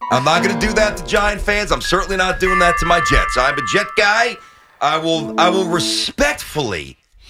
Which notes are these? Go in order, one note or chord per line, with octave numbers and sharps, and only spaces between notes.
A#5 B5 C#6
A#2 F3 G3 A#3
G#6
C#6 D6 A6 B6 C7
E6
A3 E4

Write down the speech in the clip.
I'm not going to do that to Giant fans. I'm certainly not doing that to my Jets. I'm a Jet guy. I will I will respectfully